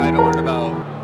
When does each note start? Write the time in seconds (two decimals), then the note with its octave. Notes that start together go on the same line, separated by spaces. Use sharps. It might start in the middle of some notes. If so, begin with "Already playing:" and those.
Already playing: E2 E3 G4
0.18 A#4